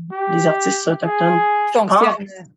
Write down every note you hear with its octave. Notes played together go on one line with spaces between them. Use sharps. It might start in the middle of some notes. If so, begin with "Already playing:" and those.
G4
G#4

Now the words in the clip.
les artistes autochtones. Qui fonctionnent.